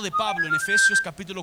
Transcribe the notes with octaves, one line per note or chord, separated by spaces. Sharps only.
D#6
G5
G#6
F6
G6